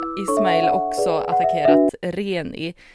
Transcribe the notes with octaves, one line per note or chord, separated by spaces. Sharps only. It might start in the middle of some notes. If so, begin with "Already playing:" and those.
Already playing: E4 B4 D6 E6
D4 A4 C#5 C#6
E5
F#5
E5
F#5
G#4 B4 D5
F#5
E5
D4 F#4 B4 E5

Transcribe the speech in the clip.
Ismail också attackerat Reni.